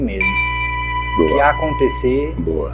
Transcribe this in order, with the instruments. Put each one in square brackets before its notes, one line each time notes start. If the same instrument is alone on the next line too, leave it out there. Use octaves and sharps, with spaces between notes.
[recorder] B5 [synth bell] D7